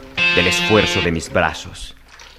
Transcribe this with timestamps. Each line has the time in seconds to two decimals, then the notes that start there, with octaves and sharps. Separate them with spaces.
0.18 F3 C5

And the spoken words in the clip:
del esfuerzo de mis brazos.